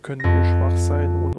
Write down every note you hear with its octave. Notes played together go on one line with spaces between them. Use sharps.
F2 A#6